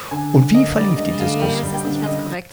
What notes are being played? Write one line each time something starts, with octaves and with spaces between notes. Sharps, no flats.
D3 G#5
D3
A#3 D#5
G3 D5
D3 D#5
D3 F5
G3 G5
G3
G5
D3
D3 D#5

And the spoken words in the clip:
Und wie verlief die nee, Diskussion? das ist nicht ganz korrekt.